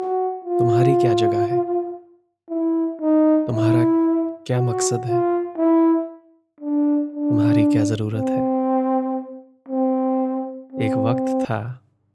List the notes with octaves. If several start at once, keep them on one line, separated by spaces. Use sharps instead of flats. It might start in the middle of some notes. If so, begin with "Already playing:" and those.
Already playing: F#4
F4
E4
D#4
E4
F#4
F4
E4
D4
D4
C4
C4
C4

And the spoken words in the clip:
तुम्हारी क्या जगह है? तुम्हारा क्या मकसद है? तुम्हारी क्या ज़रूरत है? एक वक्त था